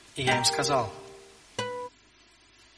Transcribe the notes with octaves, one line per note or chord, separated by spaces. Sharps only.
G4 A#4
B4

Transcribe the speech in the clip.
И я им сказал,